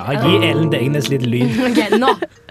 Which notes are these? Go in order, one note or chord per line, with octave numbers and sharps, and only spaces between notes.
A2 F3 A#3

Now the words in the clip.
Ja, gi Ellen Degnes litt lyd. Ok, nå.